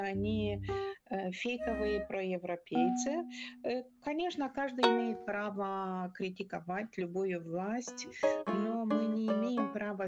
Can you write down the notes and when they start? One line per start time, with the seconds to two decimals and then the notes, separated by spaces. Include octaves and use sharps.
0.15 C2 G2
0.69 G4
1.59 C2 C4 D#5
2.75 B3
4.83 F#4 A#4
7.88 B3
8.23 D#4 G#4 C#5 D#5
8.47 G#3 A3 F4
8.90 G#3 D4
9.28 G3 D5
9.57 C#4 F#5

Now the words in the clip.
они фейковые проевропейцы. Конечно, каждый имеет право критиковать любую власть, но мы не имеем права